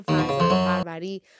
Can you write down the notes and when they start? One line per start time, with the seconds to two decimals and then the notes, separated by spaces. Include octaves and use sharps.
0.08 D#2 D#3
0.18 B2
0.29 C#3
0.40 F2 F3
0.50 F#2 F#3